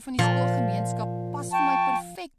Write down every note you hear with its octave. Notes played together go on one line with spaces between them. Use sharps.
A#2 F3
G5 A5 C#6